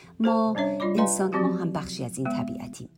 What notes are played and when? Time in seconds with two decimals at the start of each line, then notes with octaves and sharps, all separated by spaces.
0.24 A4 C5 A5
0.55 G3 C#4 D4 C#5 E5
0.80 G3 F4 D5 D#5 B5 D6
0.98 B4 D#5 F5 G#5 A#5 C6
1.33 F3 F#3 C4 F#4 G4
2.25 G#3 B3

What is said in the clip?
ما انسان ها هم بخشی از این طبیعتیم.